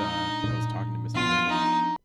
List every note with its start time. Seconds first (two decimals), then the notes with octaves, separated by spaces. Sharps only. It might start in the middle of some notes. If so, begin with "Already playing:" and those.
Already playing: A#2 G#3 D4 D#4
0.43 A#2 G#3 D4
1.14 F3 B3 D4 F4
1.50 D#4